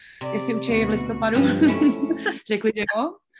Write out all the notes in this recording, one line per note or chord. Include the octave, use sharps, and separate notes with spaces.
C3 D5
D2 B2 F#4
G2 F3 G#3
A3 C#4 E4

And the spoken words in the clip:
jestli učí v listopadu. Řekli, že jo.